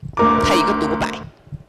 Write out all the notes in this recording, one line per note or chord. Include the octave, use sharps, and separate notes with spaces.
D2 A#4 D6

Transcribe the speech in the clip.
他一个独白，